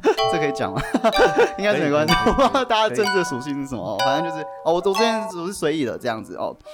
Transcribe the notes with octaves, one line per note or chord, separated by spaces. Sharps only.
A4 E5 G5 C#6
D5 G5 D6 G6
F#5 B5 D6 G6
F#5 B5 F#6
C#5 G5 B5 F#6
E5 A5 C#6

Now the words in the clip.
这可以讲吗？应该是没关系，我不知道大家政治的属性是什么哦，反正就是哦，我我之前只是随意的这样子哦，